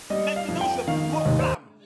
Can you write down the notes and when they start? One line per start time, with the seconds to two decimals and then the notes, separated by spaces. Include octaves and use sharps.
0.10 G3 D#5
0.36 F5
0.48 F2
0.61 G5
0.87 D#3 F5
1.13 D#5
1.26 D#2
1.39 C5